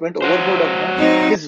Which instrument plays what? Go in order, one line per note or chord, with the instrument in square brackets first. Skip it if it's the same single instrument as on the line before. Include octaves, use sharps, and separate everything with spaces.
[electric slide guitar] F#3 F#4 C5
[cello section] C4 D#4